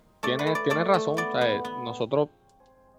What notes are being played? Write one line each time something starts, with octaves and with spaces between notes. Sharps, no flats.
A3 D5
B4
A3
D5
A3 D5
A3
B3 D5
B3
B3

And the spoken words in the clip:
tienes, tienes razón. o sea, nosotros